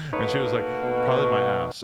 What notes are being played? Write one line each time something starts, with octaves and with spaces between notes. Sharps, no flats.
A3 A#3 D#4 F#4 B4 C#5
B2